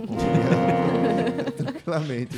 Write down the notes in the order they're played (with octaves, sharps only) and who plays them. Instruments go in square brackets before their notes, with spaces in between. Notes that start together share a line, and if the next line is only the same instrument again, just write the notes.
[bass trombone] F2 [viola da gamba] C#3 B3 [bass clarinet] F4 [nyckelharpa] A#4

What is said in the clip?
Ouviria tranquilamente.